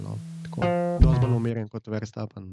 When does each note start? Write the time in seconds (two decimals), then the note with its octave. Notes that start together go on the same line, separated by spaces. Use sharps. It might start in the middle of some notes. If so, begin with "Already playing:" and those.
Already playing: E3
0.62 F3
1.01 D#3
1.12 B2
1.22 A#2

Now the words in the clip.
No, Dosti bolj umeren kot Verstappen.